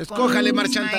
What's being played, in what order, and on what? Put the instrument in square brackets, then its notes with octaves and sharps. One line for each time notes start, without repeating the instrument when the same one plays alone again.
[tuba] B3 [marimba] D#4
[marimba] C#4
B3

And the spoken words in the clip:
Escójale, Marchanta.